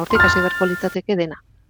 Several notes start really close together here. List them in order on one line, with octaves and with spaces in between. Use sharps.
C6 F6 A6